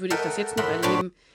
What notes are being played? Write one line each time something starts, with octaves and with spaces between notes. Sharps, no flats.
A4 A#4 D#5 E5 F#5 G5
A2 A#4 E5 F#5 B5 C6
A2 D4 C5 C#5 G5 B5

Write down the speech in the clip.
würde ich das jetzt noch erleben,